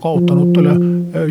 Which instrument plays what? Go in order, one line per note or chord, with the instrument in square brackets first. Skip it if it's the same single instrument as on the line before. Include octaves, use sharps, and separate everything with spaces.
[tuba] F3